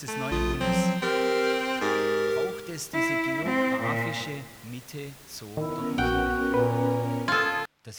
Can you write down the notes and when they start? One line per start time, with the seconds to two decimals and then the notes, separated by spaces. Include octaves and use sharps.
0.08 A3
0.31 A#1 F4 D#6
0.61 F3 F#3 C4
1.02 C4 G4 A#4 F6
1.81 G#2 G4 A#4
2.93 E4
3.45 C4
3.82 A#2
5.57 D#3 B3 C#4 E4 A#4
5.98 A#1 F#4 F#5 G5
6.54 A#2 B4
7.28 F4 A4 D#6 G#6